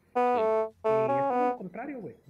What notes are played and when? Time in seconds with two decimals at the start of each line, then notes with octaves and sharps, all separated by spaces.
0.16 B3
0.38 A3
0.85 A3
1.08 C#4
1.31 B3